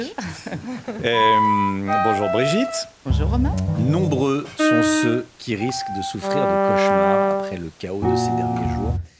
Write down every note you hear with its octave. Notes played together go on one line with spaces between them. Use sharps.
B5
D#5 G5
E5
C#2 G2
F#2
G2 D#3 E3
D#4
G5
G3
A#2 F#4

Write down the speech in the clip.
Bonjour. Euh, bonjour Brigitte. Bonjour Romain. Nombreux sont ceux qui risquent de souffrir de cauchemars après le chaos de ces derniers jours.